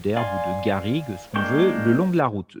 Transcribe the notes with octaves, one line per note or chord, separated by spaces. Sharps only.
D5 F5 G#5 C6
G#3 A#3 D4 G5 C#6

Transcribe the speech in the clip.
d'herbe ou de garrigue, ce qu'on veut, le long de la route.